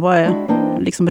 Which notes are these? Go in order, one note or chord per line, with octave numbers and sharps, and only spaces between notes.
G#3 D4 E4 F#4 G5
E3 A#3 D4 C5 D#5 G5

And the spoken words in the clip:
vad är liksom